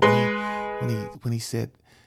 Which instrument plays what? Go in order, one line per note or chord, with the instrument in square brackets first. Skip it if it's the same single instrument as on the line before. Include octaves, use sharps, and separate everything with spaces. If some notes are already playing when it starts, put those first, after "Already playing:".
[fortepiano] G#3 B4 C6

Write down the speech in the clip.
When he when he when he said